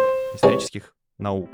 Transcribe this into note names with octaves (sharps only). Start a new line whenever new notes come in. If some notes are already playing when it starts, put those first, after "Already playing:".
Already playing: C5
C3 E3 G#3 C4 C#5